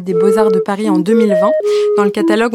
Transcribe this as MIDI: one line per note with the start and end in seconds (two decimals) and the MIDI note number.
0.12 0.60 69
0.85 1.00 63
1.09 1.24 70
1.29 1.60 75
1.62 2.07 68
2.19 2.31 64